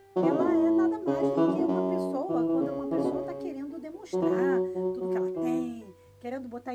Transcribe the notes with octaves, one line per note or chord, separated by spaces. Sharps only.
F#3
E3
C#3
B2
A2
C#3
C#3
E3
F#2
A2
F#2
E3
E3
C#3
E3
C#3
B2
C#3
F#3
E3
F#3
F#3
F#3
E3